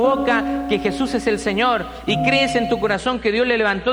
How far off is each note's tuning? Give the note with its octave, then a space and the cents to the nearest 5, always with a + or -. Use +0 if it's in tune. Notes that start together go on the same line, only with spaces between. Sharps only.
C#4 +5 C#5 +0 F#5 -45
D#3 -40 C4 -5 F5 +0